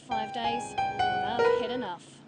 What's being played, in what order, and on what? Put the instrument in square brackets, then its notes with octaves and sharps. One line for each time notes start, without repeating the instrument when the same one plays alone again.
[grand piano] G5
G#5
G5
F#5
A#4
B4